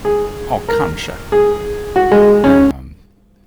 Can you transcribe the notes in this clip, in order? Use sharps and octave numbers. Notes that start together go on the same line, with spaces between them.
G#4
A#4
G#4
F#4
G#3
C#4